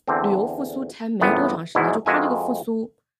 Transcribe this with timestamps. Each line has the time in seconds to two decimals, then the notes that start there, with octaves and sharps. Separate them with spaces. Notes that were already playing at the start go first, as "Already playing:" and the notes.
0.08 E2 D3 C4
1.21 G1 E2 C3 B3
1.75 E2 G#2 B2 E4
2.06 F2 G#3 F#4 A#4 E5 G#5